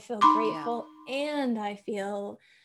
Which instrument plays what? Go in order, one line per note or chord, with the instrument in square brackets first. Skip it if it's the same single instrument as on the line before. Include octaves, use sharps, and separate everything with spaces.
[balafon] D#4 B5 C6 D6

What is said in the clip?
feel grateful yeah. and I feel